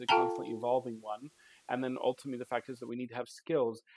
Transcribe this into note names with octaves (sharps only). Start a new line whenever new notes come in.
F4 A4 F5 G5 A5 A#5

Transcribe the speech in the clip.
a constantly evolving one and then ultimately the fact is that we need to have skills.